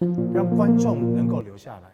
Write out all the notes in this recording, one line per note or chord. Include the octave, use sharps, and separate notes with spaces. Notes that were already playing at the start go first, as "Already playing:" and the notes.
F3
A#2
F3
A#3
A#3
A#2
A#2
A#2